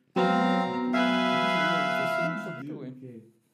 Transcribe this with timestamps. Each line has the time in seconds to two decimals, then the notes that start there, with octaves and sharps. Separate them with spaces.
0.16 F#3 B3 C4 F5 A#5
0.93 B4 E5 F5 G#5